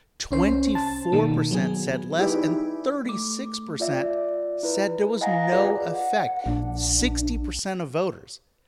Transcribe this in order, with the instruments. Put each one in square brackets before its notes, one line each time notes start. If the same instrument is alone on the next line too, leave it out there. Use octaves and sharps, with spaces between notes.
[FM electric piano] C2 C#4 C5
A5
B2 D#3 A#3
F#3 B3 G#4
D#4 E4 G4 G#4 B4 D5
[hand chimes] A3 D6
F4 D5 E5
E4 B4
D#5 F5 F#5 G#5 A#5 A#6
F4 G#4 B4 D5
[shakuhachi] F#5
[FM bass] A#1 [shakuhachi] D4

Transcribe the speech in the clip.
24% said less, and 36% said there was no effect. 60% of voters